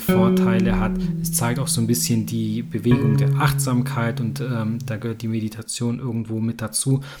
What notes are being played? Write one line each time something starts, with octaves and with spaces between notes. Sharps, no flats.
F#3
E3
C#3
A2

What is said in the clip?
Vorteile hat. Es zeigt auch so ein bisschen die Bewegung der Achtsamkeit und ähm, da gehört die Meditation irgendwo mit dazu,